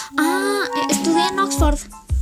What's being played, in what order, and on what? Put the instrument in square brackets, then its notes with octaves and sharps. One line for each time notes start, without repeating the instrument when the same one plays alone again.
[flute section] C#4
G#5 B5
B4
C#4 A#5 C#6
F#4
G#5 B5
C#4